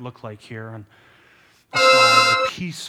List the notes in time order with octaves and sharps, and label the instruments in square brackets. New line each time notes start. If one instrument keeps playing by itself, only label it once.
[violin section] C5 E6 [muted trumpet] F5